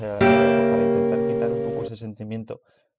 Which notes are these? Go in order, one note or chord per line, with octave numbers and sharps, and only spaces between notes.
C#3 A#3 G4 E5